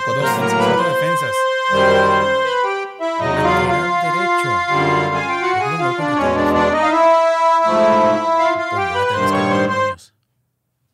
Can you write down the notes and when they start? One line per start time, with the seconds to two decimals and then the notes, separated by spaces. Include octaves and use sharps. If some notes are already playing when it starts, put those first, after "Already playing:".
Already playing: C5 C6
0.22 A2 F#3 A#3 A#4 A#5
0.40 A#4 A#5
0.59 B4 B5
0.77 C5 C6
1.71 F#2 D#3 G3
2.44 B4 B5
2.64 G4 G5
3.00 E4 E5
3.19 E2 C#3 F#3 D#4 D#5
3.43 F4 F5
3.69 F4 F5
4.68 F#2 D3 G3
5.15 G#5
5.29 G5
5.42 F#4 F#5
5.60 G#4 G#5
5.79 F4 F5
5.98 D4 D5
6.16 E2 B2 G#3 C#4 C#5
6.35 D4 D5
6.53 D4 D5
6.72 D#4 D#5
6.83 F5
6.91 E4 E5
7.65 G#2 F3 A3
8.39 F4 F5
8.58 F4 F5
8.76 G4 G5
8.95 B4 B5
9.07 B5
9.13 G2 D#3 G3 C5 C6
9.32 C#5 C#6
9.50 C5 C6
9.69 C5 C6